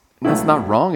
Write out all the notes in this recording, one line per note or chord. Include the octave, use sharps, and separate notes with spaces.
C#2 B2 F#3 A3 E4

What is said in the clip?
And that's not wrong.